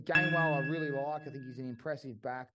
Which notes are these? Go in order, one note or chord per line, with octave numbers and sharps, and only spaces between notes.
D#3 G#6 E7